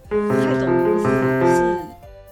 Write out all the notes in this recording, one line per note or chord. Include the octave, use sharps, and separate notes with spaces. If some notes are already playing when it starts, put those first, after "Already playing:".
G#3
C3
C3
F3
G#3
C3
C3
F3